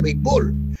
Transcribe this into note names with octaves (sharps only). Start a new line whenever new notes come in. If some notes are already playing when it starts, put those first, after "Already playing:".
Already playing: D2 D3 G#3
D2 D3 G#3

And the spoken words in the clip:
béisbol,